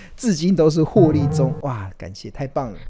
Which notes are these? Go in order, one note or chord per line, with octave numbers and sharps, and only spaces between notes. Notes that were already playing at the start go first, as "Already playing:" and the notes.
C#3
F3
G2
D3
D#3